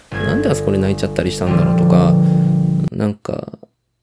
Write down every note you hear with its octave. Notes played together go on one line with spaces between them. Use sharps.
G1 G#6
A#2 D3 F3 G3